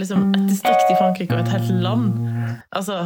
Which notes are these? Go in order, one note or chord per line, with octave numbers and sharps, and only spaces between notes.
G3
C#5 D#5 F#5
A#2